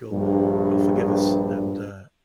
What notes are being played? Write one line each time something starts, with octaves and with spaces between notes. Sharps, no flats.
A#1 G2